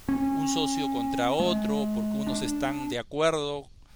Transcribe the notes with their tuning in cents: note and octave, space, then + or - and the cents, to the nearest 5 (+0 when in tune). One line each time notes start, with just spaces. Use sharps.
C#4 -30
G#3 +35
D4 -5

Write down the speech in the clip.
un socio contra otro porque unos están de acuerdo